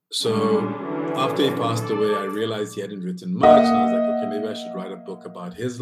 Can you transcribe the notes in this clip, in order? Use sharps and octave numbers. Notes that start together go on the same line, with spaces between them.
D3 G3 G#3 C#4 D4
D3 E3 F#3 C#4 D4
A4 D5
A#3 D#5 E5 F#5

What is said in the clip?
So after he passed away, I realized he hadn't written much. And I was like, okay, maybe I should write a book about his